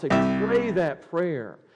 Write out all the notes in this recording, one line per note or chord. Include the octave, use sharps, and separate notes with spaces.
C2 G4 E5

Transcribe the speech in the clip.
say, pray that prayer.